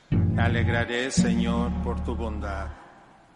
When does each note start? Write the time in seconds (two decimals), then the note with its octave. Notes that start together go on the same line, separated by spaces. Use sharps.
0.12 F1 F#2 A2 E3
1.17 D1 F3 F#3 A#3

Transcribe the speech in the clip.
Me alegraré, Señor, por tu bondad.